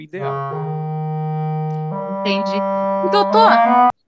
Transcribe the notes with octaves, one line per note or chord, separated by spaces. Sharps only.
C#3
D#3
G3
G#3
A#3
B3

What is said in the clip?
ideal. Entendi. E, doutor,